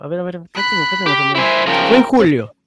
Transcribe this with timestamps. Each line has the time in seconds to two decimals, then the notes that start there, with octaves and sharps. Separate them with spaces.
0.55 B5 F#6
1.06 G4
1.35 E4 C5 E5 G#5
1.66 C#3 F3 A#4 G5